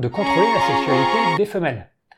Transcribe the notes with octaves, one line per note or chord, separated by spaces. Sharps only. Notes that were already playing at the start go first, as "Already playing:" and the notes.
C#4 G#4 A#5 C#6
C#4 F4 G#4
C4 F4 G#4 A#5 C#6